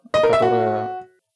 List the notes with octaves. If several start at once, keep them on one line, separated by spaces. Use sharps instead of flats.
D#5
A#4
E5
F#4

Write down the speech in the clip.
которое